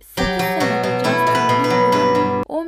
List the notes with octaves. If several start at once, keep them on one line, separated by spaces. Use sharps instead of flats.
F#3 G4
F#3
B2 F#4
B2
A3 E4
B2
B4
B2
B4
F#3
G2 B4
G2